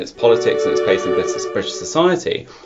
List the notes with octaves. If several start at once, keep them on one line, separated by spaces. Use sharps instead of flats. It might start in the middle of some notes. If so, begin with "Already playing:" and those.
F#4 A4 D5